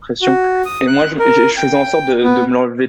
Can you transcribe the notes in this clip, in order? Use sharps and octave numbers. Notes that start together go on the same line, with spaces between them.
F#4
D#6
F#6
A#4
G5
B3